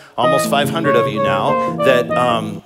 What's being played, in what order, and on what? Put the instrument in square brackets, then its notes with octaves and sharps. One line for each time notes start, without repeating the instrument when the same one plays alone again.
[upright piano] E3 [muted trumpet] D#5
[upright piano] A3
C#3
[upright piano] C#3 [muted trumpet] C#5
[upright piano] C#3
[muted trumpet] C#5
[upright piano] C#3
[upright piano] A#3 [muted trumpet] C5
[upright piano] E3
[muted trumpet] D5
[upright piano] A#3
[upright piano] E3 [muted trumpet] D#5
[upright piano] E3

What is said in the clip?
almost 500 of you now, that, um,